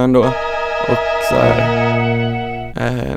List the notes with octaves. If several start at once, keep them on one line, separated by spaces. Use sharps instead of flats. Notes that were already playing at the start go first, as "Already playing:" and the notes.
A#4 D#5 E5 G#5
A#2 F#5